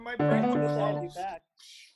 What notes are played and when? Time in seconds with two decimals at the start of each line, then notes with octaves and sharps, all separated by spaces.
0.19 D3
0.31 A3
0.43 B3
0.55 D3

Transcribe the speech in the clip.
my brain, It's I'm good you close. back.